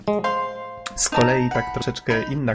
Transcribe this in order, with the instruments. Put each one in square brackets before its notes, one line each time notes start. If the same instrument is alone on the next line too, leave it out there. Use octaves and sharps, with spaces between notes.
[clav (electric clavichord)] G#3
[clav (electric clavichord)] C5 [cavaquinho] F5 C6
[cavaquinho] D#4 A5 A#5
F#5 B5
D#4 B5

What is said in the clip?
Z kolei tak troszeczkę inna